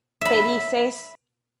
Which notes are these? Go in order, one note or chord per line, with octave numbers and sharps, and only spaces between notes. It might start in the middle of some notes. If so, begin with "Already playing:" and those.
E5 B5